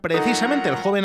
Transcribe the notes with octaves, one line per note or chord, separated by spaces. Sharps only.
F#3 D#4 F4 A4 A#4 F#5 A#5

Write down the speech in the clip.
precisamente el joven